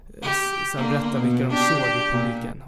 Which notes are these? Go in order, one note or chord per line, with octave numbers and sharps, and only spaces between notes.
G4
D3 A#3
B2
D4 G4
G4
A#2